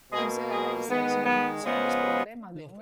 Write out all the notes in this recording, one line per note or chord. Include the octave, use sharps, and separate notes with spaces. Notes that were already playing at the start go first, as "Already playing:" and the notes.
B2 G#3 A#3 G#4
G#3 G#4
D#3 G#3 B3
B3 B4
C#3 F3 G#3 B3